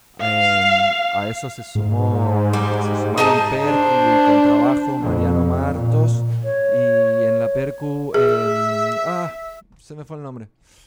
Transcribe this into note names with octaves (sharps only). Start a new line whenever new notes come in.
F5
G#2
G3
D#4 G#4 A5
D4 C5
F2
A#2
C#5
G#4 E5